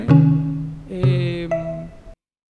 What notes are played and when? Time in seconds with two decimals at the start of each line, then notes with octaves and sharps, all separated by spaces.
0.08 C3 D#3 C#4
1.03 C3
1.51 E5